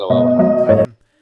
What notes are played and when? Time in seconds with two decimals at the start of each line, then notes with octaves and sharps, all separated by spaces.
0.10 B2 D#5
0.39 F#3 D#5
0.69 A2 C#5